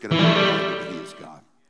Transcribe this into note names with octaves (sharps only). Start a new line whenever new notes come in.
E3
G3
A3
G3